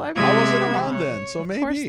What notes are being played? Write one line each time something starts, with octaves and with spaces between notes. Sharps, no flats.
C3 G#3 E5 G#6
C#5